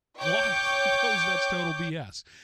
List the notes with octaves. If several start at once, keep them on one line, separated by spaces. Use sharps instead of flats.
C#5 G5 C#6 D6 G6